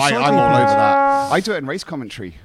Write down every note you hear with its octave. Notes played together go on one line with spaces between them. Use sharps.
C#4